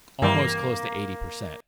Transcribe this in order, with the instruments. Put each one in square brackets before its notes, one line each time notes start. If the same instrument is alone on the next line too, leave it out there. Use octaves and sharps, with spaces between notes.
[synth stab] G2 E3 G3 C4 [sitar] A#3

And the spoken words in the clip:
almost close to 80%.